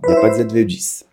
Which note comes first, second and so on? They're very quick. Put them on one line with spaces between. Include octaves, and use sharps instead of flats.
B4 E4 E5 C5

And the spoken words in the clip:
il n'y a pas de ZV10.